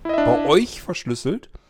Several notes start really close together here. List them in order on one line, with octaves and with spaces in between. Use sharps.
E4 D#5 E5 D4